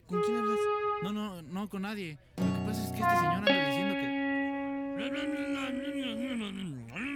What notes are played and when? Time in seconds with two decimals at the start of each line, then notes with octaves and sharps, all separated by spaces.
0.13 G#4
2.38 F#2 B2 C#5
3.02 F4
3.47 C#4 C#5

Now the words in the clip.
¿Con quién hablas? No, no, no con nadie. Lo que pasa es que este señor anda diciendo que.